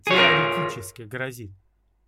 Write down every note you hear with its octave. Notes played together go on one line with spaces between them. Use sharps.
F4 G#4 A#4 C#5